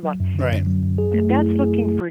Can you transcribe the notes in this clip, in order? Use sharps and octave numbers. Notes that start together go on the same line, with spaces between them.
F#3
F#2
D3
F#2
F#3
F#2
G#4
A3
E4
A3
G#4
A3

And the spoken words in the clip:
about. Right. That's looking for